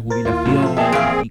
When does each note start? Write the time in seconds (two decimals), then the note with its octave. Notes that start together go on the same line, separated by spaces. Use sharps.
0.10 A#4 C5 A6
0.25 D#2 A#3 E4 F4
0.46 A2 C#3 F#3
0.62 F3 A4 E5
0.77 F3 A#3 C4 G#4 D5 E5 A5
0.92 E2 F5 D7